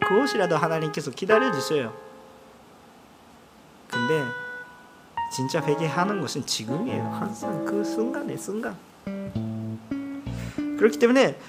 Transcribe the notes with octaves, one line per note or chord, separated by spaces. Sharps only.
G#4
G#4 A4 C5
B4
A#5
D#3 C#4
E3 F4 G4
C#4 D4 F4
D2 A2 E3 A3 G#5 A5
G#3 E4 G#4 C5 D5
G3
A2
C#4
A#1
D4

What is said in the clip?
그것이라도 하나님께서 기다려 주셔요. 근데 진짜 회개하는 것은 지금이에요. 항상 그 순간에 순간. 그렇기 때문에